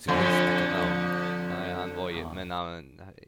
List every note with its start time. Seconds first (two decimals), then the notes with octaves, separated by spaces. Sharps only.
0.08 F2 D3